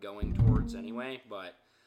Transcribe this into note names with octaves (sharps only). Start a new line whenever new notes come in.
A#3
G2
A#2
B3
A#3